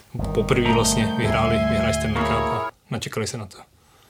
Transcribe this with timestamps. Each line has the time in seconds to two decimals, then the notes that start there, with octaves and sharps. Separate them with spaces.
0.18 G1 D#3
0.65 C2 A3 A#5 G6
1.23 D2 G#2 D3 E5 G#5 C6
2.16 A#3 E4 F#4 G#4 A#4 C#5